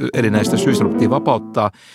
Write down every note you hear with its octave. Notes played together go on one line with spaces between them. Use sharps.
C3
E3 A3
F#3
E3 G3
G#3
A2 A#3
B3
A2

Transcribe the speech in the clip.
eri näistä syistä ruvettiin vapauttaa.